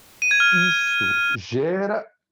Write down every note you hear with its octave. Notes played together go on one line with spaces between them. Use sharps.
D#7
G#6
F6